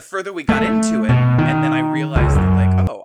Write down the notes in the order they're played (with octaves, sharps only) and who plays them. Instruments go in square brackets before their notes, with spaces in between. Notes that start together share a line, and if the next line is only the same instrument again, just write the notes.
[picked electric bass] A3
B2
D#3
C#2
F#2